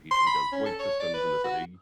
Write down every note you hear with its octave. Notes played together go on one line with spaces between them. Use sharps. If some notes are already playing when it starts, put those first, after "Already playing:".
C6
B5
C#4
A4
C#5
D5
B4
F#4